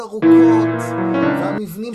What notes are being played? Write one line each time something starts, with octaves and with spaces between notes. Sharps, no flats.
A#2 E3 E4
A#2
A#3
F#3
C#4
C#2 D4